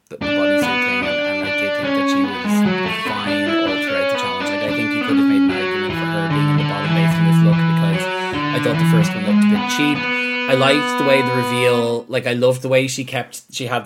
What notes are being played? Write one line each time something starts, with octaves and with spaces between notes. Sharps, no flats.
D4
B3
D4
D4
C#4
B3
G#3
F#3
A3
B3
D4
E4
D4
C#4
B3
D4
D4
B3
C#4
F#3
E3
D3
D3
E3
E3
E3
F#3
D3
E3
F#3
G#3
B3
B3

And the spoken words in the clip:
the, the bodysuit thing, and and I did think that she was fine all throughout the challenge. Like I think you could have made an argument for her being in the bottom based on this look because I thought the first one looked a bit cheap. I liked the way the reveal, like I loved the way she kept she had